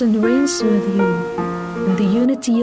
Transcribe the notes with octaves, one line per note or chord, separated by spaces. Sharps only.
F4
A#3
A#4
F3
A#3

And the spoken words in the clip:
and reigns with you in the unity